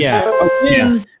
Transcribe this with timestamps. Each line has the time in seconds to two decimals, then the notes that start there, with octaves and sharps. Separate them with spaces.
0.12 G#4
0.19 F#3
0.25 A3
0.32 C5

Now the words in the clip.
Yeah. Again, yeah.